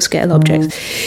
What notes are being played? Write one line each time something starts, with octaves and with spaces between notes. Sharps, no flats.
D#3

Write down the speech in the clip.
scale objects.